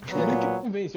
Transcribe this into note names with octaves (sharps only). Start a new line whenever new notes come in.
A#2 F#3 B3